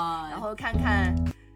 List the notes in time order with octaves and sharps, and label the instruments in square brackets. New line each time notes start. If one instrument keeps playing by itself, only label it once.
[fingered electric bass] G1 E2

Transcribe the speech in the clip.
然后看看。